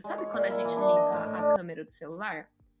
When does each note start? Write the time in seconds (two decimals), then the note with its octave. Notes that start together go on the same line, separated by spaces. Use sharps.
0.04 G#3
0.18 C#5
0.33 A#2
0.50 E4
0.65 E3
0.77 D4
0.96 D#5
1.12 A2
1.26 A2
1.39 D4